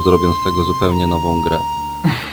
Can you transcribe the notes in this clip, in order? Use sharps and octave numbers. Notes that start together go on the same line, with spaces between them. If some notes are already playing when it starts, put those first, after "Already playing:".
Already playing: C6
C6
A#5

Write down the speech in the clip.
zrobią z tego zupełnie nową grę.